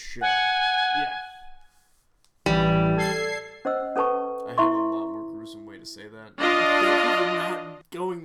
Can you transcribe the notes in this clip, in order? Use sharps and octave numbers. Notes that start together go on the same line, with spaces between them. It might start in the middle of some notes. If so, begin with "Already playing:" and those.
F#5 G#5
A1 E3 G3
A4 G#6 C7
C#4 C5 D#5 E6
C#4 A4 B4 A5 C#6
E4 E5 C6 C#6
D4 F4 D#5